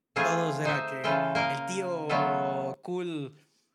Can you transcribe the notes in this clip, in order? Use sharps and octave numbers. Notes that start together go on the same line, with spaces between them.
E3 A3 C4 F4 G#4
D#4 C5 E5
C#3 E3 F4 A4 G5
A#3 A#4 D#5 F5
D#3 F#3 A3 B3 F4 A4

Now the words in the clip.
todos era que el tío cool